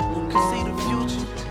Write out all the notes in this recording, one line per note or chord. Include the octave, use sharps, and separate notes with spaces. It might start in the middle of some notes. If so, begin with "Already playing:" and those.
Already playing: G#2 G#3 A5
E3
F#3 A#5 C6
E2
B2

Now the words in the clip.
Who can see the future?